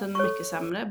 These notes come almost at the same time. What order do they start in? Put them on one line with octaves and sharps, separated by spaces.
C#6 C#5 A4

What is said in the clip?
den mycket sämre,